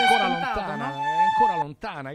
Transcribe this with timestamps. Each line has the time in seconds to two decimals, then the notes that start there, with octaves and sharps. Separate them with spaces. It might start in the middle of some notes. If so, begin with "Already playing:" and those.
Already playing: G5
0.54 A5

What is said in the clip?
ancora scontato, lontana, no? è ancora lontana,